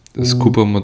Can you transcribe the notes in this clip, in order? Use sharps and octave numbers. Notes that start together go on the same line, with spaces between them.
B2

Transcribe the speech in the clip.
Das Cooper,